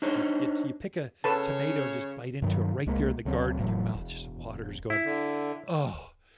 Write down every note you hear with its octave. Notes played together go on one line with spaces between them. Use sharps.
D4 D#4 C5 C#5
C#3 A4 B4 C#5 A5
G2 D#3 F#3
C2 G#3 A#3
D2 C#3 F#3 C4
F1 A2 E3 F#3
E1
E4
D3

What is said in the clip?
You, you, you pick a tomato and just bite into it right there in the garden, and your mouth just waters, going, oh,